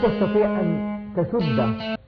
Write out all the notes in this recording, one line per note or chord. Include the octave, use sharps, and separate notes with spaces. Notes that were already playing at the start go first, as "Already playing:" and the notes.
Already playing: G#3
A3
A3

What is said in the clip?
تستطيع أن تشد